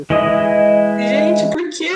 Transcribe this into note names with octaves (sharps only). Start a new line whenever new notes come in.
E3 G#3 E4 D#5 D#6